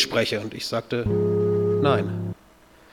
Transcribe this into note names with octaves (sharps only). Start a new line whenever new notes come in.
G#2 F3 G#4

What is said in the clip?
spreche. Und ich sagte, nein,